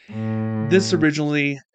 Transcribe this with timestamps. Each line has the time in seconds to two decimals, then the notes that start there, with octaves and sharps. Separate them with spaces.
0.12 A2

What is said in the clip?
This originally